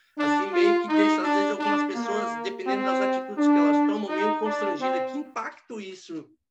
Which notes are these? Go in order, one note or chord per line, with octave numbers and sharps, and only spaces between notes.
D4
F4
D#4
D4
D4
A#3
C4
D4
D#4
D4
C4